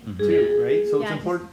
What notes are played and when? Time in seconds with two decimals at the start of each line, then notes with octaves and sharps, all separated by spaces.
0.19 G#4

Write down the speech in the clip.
Mhm. too, right? So yeah, it's important.